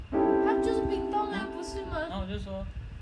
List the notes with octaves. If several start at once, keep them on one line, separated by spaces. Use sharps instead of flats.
C4 C#4 D#4 E4 G4 A4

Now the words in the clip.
它就是屏东啊，不是吗？然后我就说